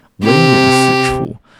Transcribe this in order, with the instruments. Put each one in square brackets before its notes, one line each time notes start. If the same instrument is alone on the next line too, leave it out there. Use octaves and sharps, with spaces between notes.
[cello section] C3 [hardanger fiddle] G4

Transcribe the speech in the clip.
文人四出，